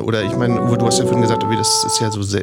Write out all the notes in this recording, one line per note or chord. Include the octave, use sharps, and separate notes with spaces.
C2 B2 F#3 E4
F#4
G4
A4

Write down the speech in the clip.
Oder ich meine, Uwe, du hast ja vorhin gesagt, das ist ja so